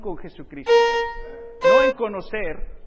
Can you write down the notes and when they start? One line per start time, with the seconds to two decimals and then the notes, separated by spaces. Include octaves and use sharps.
0.67 A#4
1.62 C5